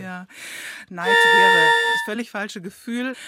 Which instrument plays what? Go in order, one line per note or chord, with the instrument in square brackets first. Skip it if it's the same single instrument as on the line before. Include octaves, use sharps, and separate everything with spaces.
[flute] A#4 [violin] A#5 A6